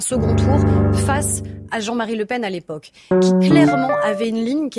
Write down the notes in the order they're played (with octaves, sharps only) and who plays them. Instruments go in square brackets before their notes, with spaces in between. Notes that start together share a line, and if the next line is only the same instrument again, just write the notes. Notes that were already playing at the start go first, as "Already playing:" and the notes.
[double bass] D2 G2
[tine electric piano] F#3
D3
F5
D5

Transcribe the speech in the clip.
second tour face à Jean-Marie Le Pen à l'époque, qui clairement avait une ligne qui